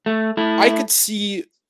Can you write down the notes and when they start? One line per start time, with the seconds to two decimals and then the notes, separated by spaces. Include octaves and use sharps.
0.06 A3
0.37 A3 E4